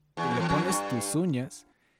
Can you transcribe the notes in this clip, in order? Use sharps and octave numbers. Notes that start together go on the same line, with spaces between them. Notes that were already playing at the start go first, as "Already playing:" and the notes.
E2
F2
E2
F2
G2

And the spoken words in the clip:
le pones tus uñas,